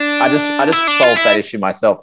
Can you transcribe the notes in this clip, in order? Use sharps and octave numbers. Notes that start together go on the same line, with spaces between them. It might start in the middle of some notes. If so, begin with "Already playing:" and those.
Already playing: D4
E4
D4
F4
E4